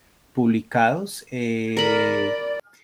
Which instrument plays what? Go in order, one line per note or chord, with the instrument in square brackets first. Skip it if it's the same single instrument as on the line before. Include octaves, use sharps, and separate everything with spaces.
[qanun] A#4 B5 [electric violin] D5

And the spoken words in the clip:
publicados. Eh,